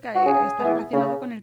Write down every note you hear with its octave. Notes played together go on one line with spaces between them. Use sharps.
F#4
C#3 G#4
E3 B3
C#3